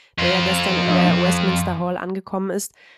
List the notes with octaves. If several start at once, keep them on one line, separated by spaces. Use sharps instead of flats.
F2 F4